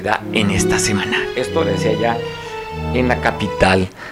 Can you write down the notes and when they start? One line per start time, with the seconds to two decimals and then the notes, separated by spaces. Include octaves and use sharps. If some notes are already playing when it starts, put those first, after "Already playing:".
0.16 G#2 F3
0.48 F#4 F#5
1.11 G#4 G#5
1.42 F#2 D#3 B4 B5
2.05 A#4 A#5
2.37 A4 A5
2.69 D#2 D#3
3.00 A4 A5
3.32 B4 B5